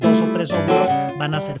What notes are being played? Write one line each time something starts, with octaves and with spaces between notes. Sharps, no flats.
G3 A3 C#4 E4 F4 G#4
G2 E4 D5
D3 F#3 A#3 C4 F#4 A4
C#3 G3 F#5
F4
G3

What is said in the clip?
dos o tres óvulos van a ser